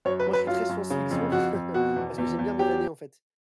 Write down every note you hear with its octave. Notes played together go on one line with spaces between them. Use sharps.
F#2 C#5
B4
F#3
B4
F#2 F4
F#2
C#3
F2
F2 F#4
F2
B2 F#4
E2
E2
E2
F#3 G4